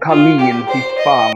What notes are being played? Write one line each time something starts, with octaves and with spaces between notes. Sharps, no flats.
F4
G4
C5
D#5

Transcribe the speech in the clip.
kanin! Fy fan